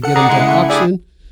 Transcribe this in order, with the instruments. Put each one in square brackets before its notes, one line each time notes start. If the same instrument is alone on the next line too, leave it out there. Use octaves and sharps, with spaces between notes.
[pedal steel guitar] A4 [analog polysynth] F#5 C#7
[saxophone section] C4 G#4 D5 [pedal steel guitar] A#5
[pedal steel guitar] C#3 E4 [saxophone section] G#3
[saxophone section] A3
[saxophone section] D4 E4 G#4 [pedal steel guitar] G4 [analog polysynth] D5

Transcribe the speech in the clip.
get them to auction,